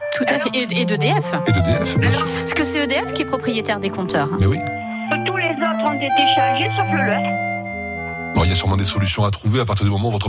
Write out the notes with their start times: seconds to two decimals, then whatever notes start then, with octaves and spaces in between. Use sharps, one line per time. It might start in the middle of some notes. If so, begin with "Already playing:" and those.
Already playing: D5
0.19 A3
0.44 A3
0.69 F3
0.95 D3
1.21 F3
1.47 E3 F5
1.60 E5
1.72 F2 D5
1.85 C5
1.98 E3 A#4
2.24 F2
2.49 F2
2.76 F2
3.01 D3 A4
3.27 D3
3.41 A4
3.52 G2 G4
3.78 A3
4.03 G2 G4
4.29 G2
4.55 A3 F5
4.81 A3
5.06 A#2 G5
5.32 A3
5.57 A3 F5
5.71 E5
5.83 A2 F5
6.09 A2 G5
6.35 A2
6.60 A2 G5
6.86 G3
7.12 A2 F5
7.37 G3
7.63 E2 F5
7.89 E3
8.15 E2
8.40 E2
8.66 A3
8.91 D5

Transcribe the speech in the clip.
Tout à fait. Et, et d'EDF. Et d'EDF, bien sûr. Parce que c'est EDF qui est propriétaire des compteurs. Mais oui. Tous les autres ont été changés sauf le leur. Bon, il y a sûrement des solutions à trouver à partir du moment où votre